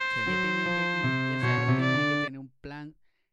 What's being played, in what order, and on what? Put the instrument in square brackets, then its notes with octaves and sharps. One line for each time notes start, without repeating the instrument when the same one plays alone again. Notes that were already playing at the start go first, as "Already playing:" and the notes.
Already playing: [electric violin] C5
[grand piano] F#3
F3
C3
[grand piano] B2 [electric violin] C#5
[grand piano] B2
C3
[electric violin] D5
[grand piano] D3